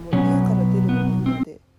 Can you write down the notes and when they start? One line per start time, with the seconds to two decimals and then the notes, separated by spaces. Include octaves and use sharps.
0.13 B2 F#3 B3 C#4
0.89 B3
1.26 C4